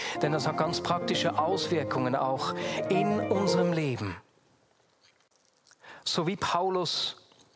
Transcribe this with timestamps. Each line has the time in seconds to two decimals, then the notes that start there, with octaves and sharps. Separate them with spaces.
0.15 D2 F4
0.24 G4
0.34 F4
0.40 C3 F3 G4
0.53 F4
0.64 F2 F4
0.88 C3 F3 C4
1.01 A#3
1.13 G#2 D4
1.38 D#3 D#4
1.52 A#4
1.62 G#2 C5
1.87 D#3
2.12 D#2
2.36 D3 F3
2.61 D#2 D5
2.77 D#5
2.86 D#3
2.94 F5
3.10 G#2 D#5
3.23 D5
3.35 F3 C5
3.47 A#4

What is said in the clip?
Denn das hat ganz praktische Auswirkungen auch in unserem Leben. So wie Paulus